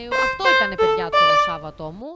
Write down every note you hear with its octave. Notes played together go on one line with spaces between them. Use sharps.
C5
C5
A4
D5